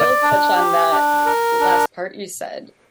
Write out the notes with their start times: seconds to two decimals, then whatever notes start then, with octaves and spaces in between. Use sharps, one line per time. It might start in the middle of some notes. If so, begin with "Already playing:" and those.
Already playing: D5
0.23 D4
0.56 G4
0.92 D4
1.26 A#4
1.60 D4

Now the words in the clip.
will touch on that last part you said,